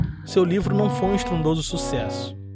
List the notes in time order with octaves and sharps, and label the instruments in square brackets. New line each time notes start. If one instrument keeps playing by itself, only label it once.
[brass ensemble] G#1 G2 B3
[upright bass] C#3 [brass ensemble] A#3 B3
[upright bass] D#1
[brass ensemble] B2 C#4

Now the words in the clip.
Seu livro não foi um estrondoso sucesso,